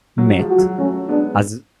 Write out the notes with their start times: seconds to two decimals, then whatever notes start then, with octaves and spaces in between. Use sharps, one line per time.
0.18 F#3
0.39 F3 G#3
0.49 F#4
0.58 F#3
0.79 F#3 A3 C#4
1.09 G#3 B3 D4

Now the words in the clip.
מת, אז